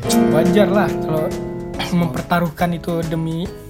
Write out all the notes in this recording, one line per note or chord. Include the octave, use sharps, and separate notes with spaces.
C3 F3 G#3 A#3